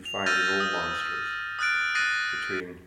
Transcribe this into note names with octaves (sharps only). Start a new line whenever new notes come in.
F7
E6 F6 G6 A6 A#6 D#7
D#6
D#6 F6 F#6 A6 D7
D#6 F#6 A6 A#6 C7 D#7